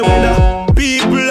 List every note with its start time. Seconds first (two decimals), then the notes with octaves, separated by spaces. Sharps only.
0.03 F#3